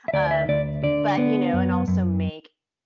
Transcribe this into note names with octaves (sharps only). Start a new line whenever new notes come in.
E5
D2 D5
E5
D2 D5
D3 D5
B3
F#2
F#2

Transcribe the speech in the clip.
Um, but you know, and also make